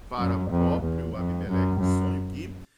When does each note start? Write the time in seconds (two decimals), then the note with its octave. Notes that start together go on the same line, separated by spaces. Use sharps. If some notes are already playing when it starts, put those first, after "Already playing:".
0.19 F#2
0.51 F2
0.83 E2
1.17 F2
1.49 F#2
1.81 F#2